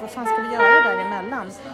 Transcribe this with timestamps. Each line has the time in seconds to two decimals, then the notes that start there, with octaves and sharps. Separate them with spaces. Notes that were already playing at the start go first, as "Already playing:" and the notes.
0.25 A4
0.59 A#4